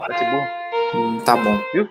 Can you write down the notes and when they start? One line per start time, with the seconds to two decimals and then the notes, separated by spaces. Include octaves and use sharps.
0.11 F4
0.72 A#4
1.34 C5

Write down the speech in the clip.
Vai ser burro. Hum, tá bom. Viu?